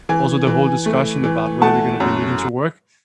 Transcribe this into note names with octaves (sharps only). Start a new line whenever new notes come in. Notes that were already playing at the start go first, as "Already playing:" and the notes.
E3 G#5
E3
A3
E3
A3 F#5 A5
F#2